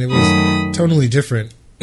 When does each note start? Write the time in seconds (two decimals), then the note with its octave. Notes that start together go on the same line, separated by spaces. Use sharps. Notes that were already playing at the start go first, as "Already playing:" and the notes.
0.12 F#2 D#3 F#3 A3 B5 D#6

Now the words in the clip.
It was totally different,